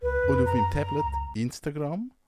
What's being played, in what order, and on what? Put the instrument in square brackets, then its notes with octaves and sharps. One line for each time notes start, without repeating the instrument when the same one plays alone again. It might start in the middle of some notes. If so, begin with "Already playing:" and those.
[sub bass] C#2 [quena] B4
[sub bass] F2
[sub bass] F#2 [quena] A#5
[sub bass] C#2